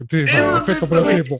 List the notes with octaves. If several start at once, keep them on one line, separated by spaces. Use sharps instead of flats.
F3 A3 D4
C3 G3 D4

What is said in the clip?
Ti E fa effetto detto placebo.